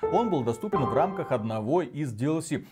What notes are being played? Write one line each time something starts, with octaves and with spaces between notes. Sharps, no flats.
A4
G4 C6